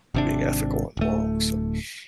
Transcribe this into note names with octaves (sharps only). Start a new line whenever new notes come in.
G#1 C3 D4
D1 A3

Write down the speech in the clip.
being ethical and moral. So